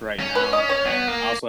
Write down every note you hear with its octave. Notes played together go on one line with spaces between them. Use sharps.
C#4
B4
D#5
C#5
B3
A#3